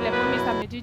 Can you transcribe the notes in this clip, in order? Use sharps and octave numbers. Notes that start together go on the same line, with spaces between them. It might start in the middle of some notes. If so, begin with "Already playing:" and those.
Already playing: B2 F#3 A#3 E4
B3 B4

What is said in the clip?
les premiers samedis